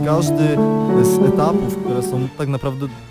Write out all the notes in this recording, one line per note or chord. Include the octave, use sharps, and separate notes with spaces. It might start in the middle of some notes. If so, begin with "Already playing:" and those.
Already playing: D3
E4
A3
F#3
G3
G3
F#4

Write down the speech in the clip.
Każdy z etapów, które są tak naprawdę